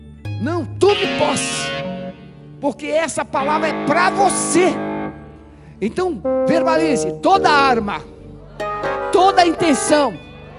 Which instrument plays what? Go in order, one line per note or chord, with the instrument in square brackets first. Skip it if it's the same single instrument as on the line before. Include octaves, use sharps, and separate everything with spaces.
[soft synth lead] G#2 [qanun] G#5
[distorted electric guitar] D#3 [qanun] F#3 F#4
[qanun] G3 A#3 G#5 [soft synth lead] C4
[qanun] C#3 [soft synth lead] F#6
[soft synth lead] F#3
[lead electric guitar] D#3 G#3
[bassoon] C4
D#3
D#2
[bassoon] G#3 [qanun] D#5
[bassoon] C#4 [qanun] G4 D#5 [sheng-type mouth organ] A#4 C5 C#5
[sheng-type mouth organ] B4
[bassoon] G2 [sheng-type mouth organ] D5
[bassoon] A3 [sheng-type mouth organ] G4 G#4
[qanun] B4 G#5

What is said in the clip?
Não, tome posse. Porque essa palavra é para você. Então, verbalize toda arma, toda intenção,